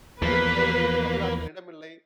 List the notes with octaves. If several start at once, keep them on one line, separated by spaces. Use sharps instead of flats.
E2 F3 A#3 B4